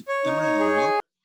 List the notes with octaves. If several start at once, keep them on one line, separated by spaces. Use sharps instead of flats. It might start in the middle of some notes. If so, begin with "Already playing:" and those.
C#5
D#4
C#5
G#4
G#5